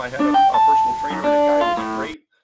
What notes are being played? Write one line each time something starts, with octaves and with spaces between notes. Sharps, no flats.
D4
G5
A5
F#2
D4
F4
A2